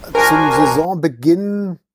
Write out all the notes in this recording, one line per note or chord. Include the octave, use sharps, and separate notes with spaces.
D4 F#4 A#4 C5 G#5 A#5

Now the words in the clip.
zum Saisonbeginn,